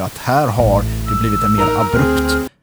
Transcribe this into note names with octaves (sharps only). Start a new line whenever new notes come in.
A1 A2
E6
D#4 A#4
D2 C4 G#4 F6